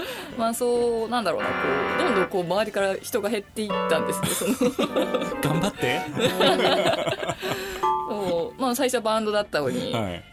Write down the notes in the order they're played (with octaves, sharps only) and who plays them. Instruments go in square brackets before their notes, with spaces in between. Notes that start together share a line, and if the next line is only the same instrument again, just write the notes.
[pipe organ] E2 F#3 B3 C4 D5 F6
[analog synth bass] F#3 [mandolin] A4 C#5 [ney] B4 [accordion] D5 B5 E6
[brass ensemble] F3 G3 B3 D#4 A4 D5
B3 C#4 D4 G#4 A#4 C5
G#1 A#4 F#5
F#3 A3 B3
[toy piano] F#4 A5 D6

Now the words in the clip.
まあそうなんだろうなこうどんどんこう周りから人が減っていったんですねその。頑張ってまあ、最初はバンドだったのに、はい。